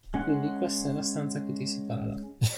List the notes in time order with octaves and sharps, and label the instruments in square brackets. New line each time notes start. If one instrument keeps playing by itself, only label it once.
[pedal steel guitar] G#3 C#4 F#5 C6 F#6